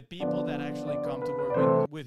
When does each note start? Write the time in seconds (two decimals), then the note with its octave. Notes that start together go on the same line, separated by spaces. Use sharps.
0.20 D3 F3 B3 D5
0.87 D5
1.05 B4
1.22 B4
1.39 B4
1.50 D5
1.54 C3 E3 A3 C4 C5